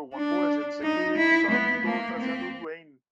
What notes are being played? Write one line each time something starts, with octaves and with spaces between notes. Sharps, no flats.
D4
D#4
E4
B3
A#3
C4